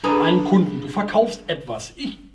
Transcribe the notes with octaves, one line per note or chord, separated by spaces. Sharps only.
D4 G#4 A4 B4 G#5 A#5